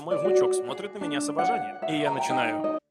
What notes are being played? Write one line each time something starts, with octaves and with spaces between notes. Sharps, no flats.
D5
F#4
G#4
D4
F#5
E5
A#5
G5
D#4
D#5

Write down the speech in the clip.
мой внучок, смотрит на меня с обожанием. И я начинаю.